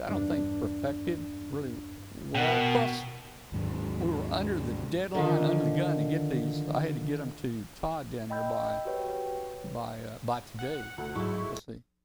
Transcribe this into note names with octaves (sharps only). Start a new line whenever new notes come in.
E2 G2 D4
B2 A#4 F#5 G5
D#2 G#2 F#3
D3 D#3 F3
D#5 G5 B5 E6 G6
F#4 G4 B4 C#5 G5
F#5
D2
G#2 F#3 G#3 A3 E4 C#6